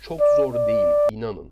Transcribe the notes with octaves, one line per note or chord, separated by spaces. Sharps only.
D5
D5